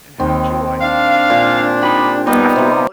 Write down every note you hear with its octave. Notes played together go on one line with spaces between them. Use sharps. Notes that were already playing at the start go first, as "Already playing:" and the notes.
D#2 D#3 C4
D4 F5
A#2
D#4 G4 B5
G3 B3 D#4
C3